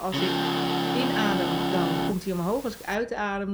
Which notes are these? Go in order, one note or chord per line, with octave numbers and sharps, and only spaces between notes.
C#3 F3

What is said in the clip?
Als ik inadem, dan komt hij omhoog. Als ik uitadem,